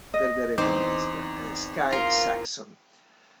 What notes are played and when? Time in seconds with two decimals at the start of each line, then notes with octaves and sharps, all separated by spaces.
0.14 D#5
0.58 E2 C4 D#4 C5 D6
1.93 F4 A#4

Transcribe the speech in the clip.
perderemo di vista. Eh, Sky Saxon.